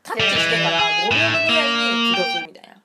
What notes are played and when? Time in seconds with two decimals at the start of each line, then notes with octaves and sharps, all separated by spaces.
0.20 G3
0.36 E3
0.79 G#4
1.12 A2
1.34 E5
1.49 A#3
2.14 G5